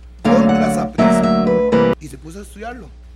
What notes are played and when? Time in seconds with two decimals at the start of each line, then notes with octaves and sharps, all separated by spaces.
0.25 D2 D3 F#3 A#3 F5
0.49 F#5
0.98 D2 D3 F#3 A#3 E5
1.23 E5
1.47 B4
1.72 C3 E3 G3 A#3 B4